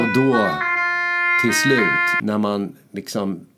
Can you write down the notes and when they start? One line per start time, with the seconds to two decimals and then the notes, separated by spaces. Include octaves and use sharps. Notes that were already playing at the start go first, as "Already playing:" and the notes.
Already playing: B4
0.33 F#4
0.47 F#4
0.61 F4
0.76 F4
1.49 D#4
1.78 F4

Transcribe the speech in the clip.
Och då till slut när man liksom